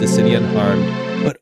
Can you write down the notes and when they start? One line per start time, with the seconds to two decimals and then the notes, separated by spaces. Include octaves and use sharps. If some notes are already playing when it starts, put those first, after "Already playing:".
Already playing: C3 F#3 A3 C4 A4 C5
0.18 A4 C5
0.48 A4 C5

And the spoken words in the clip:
the city unharmed, but